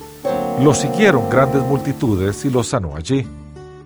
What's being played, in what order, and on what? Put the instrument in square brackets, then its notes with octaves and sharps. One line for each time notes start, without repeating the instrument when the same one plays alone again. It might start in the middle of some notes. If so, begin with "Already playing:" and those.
[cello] D3 A3 [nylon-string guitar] F#3 C5 C#5 [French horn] A#3 [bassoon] C4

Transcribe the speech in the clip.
Lo siguieron grandes multitudes y los sanó allí.